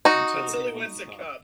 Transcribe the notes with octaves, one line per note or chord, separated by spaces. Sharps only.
D#4 F#4